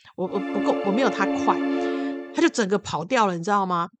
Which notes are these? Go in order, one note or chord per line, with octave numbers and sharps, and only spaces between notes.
C#4 F4 A4 D5 F5 A5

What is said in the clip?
我我不够，我没有它快，它就整个跑掉了，你知道吗？